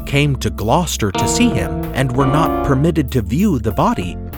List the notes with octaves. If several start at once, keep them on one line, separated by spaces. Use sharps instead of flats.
E3 A#3
C#4 F4 F#4 B4 D5